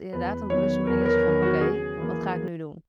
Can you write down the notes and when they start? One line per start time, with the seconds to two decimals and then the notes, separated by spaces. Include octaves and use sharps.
0.13 E2 B4
0.50 D#3 F#3 B3 C#5
0.87 E2 A#4
1.02 B4
1.06 A#4
1.24 D#3 F#3 B3
1.42 F#4
1.61 C#3 G#4
1.98 E3 A#3